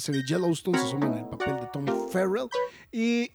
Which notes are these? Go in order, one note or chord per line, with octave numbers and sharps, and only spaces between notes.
G6 A#6
C4 F#4 A#4 C#5 A#5 B5
A3 B3 C#4 D#4 E4
F#4 D5 F#5 A#5
A3 C4 F4 G4 A#4
B4 C#5 B5 G6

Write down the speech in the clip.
serie Yellowstone se suma en el papel de Tom Farrell y